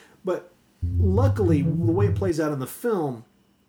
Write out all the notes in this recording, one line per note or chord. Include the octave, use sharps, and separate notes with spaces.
F2
G2
E3
E3
A2
G2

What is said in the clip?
But luckily, the way it plays out in the film,